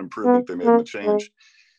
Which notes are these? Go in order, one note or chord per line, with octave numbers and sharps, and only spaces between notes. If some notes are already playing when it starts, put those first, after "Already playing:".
B3
A#3
G#3